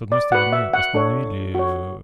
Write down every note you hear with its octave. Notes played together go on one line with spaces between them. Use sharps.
D5
F#4 B4 F#5
E5
F#5
D4 A4 C#5
F#4 C#5